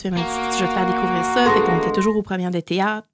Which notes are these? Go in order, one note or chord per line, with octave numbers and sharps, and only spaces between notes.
A#3 F#4
D3 G#3 B3 A4 C6 A#6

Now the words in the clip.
Puis elle m'a dit, je vais te faire découvrir ça. Fait qu'on était toujours aux premières de théâtre.